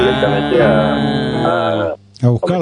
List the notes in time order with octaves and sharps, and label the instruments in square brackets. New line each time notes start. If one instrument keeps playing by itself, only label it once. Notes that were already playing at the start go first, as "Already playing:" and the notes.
Already playing: [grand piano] D2 [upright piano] G#3
[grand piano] D3 A3
[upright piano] F3
[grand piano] D2 [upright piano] G#3
[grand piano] D3 A3
[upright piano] E3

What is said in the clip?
directamente a, a, A buscarlo.